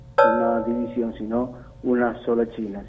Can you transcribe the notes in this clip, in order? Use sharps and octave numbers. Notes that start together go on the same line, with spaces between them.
B4 C#5 D5 A5 E6